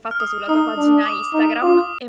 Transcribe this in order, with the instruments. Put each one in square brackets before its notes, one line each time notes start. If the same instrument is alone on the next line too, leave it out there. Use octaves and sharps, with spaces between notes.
[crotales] F6
D#6
[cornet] D#4 [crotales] D#6
[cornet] D4
[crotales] D6
[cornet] D#4
[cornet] F4 [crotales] D6